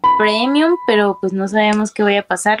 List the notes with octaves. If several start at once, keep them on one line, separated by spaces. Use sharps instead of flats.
B5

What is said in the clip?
Premium, pero pues no sabemos qué vaya a pasar.